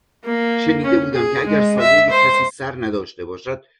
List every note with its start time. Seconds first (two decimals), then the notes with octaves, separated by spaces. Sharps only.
0.24 A#3
0.84 C#4
1.14 G#4
1.47 G#3
1.79 E5
2.10 C5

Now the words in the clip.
شنیده بودم که اگر سایه کسی سر نداشته باشد